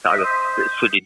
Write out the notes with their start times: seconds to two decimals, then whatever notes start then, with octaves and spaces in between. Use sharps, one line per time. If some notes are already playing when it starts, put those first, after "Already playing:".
0.08 D#5
0.13 E5
0.18 D#6
0.23 C5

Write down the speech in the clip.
Tage, ist für den